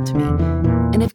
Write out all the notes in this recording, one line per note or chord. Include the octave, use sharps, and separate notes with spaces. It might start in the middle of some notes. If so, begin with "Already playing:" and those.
Already playing: C3
D3
E2
E3
A#2 E3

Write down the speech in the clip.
to me, and have